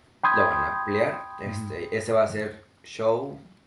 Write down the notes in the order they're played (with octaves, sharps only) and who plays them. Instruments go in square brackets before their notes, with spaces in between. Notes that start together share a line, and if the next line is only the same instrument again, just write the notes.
[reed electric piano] G5 B5 C6 D#6 G6 G#6